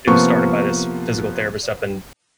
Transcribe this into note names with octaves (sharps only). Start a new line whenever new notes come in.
C3 F3 A#3 B3 C#6